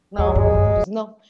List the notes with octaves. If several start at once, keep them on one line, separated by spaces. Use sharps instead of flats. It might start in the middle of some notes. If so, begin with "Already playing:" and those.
F2 G#3
F#3
F#2
G#3
G#2